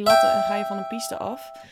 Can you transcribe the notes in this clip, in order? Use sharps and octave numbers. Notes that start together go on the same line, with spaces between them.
E5 G5